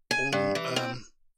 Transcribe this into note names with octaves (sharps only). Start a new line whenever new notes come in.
G#5
G2
E3
C4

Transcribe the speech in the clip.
um ähm,